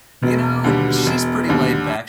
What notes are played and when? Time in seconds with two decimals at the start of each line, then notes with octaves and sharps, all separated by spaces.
0.22 E1 B2
0.64 D#2 D3 G3
1.06 E1
1.48 D#2 D3 G3